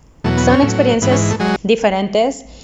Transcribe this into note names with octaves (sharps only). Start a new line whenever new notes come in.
E2 B2 F#3 A3
B3
C#4
A2
F#3
G#2 E3 B3
C#4
A3
F#3 G#3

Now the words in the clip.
son experiencias diferentes